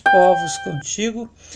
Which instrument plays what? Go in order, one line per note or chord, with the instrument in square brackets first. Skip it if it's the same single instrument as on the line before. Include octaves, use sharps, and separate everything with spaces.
[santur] G5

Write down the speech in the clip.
povos contigo,